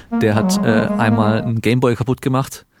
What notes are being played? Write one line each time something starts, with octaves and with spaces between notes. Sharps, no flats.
A#3
G#3
F#3
G#3
A#3
G#3
G#3
A#3
A#3
G#3